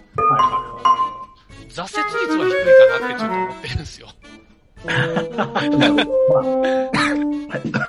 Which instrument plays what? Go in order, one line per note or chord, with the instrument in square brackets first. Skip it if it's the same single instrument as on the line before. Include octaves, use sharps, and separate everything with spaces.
[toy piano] A4
C6
C6
[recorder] G#4
A#4
D#4
F#4
C#5
C5
A#4
B3
A3
F#3
[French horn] E3
A#3
D4
C5
C4
D4